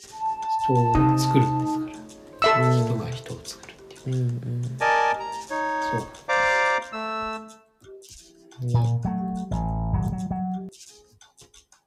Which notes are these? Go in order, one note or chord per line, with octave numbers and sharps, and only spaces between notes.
A5
C3 D#4
A4 E5 E6
A#4 D5 D#5 G#5 A5
A#5
D#4 C#5
C5 D5 F5 A#5 D6
A3 E6
A#2
F#3 A3
A1
D#1 G#1 F#3
F#3
F#3